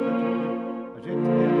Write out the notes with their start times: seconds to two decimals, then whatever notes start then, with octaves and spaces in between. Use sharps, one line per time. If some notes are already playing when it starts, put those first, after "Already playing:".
Already playing: F3 A#3 C#4
1.03 D3 F3 A#3